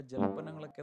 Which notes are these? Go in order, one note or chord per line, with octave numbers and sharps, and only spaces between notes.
G2 A3